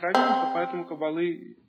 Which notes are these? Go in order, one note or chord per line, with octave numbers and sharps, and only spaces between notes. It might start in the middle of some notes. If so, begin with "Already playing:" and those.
C4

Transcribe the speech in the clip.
раввинов, и поэтому кабалы